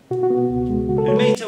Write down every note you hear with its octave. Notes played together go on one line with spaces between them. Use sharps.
B2 F#4
F#4
B3
C#2
G#3
C#3 F#4
A4
A3 C#5
B4